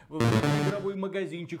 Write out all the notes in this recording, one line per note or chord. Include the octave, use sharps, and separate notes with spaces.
A#2
A2
D3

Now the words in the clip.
внутриигровой магазинчик,